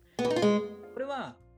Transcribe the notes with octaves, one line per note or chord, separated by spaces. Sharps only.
B3
E3
D#4
F4
G#3